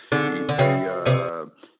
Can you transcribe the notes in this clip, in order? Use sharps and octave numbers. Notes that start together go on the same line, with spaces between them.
D3 C4 D#4 G#4
D3
C#3 F#4 B4 E5 G5
C3 G4 B4 D5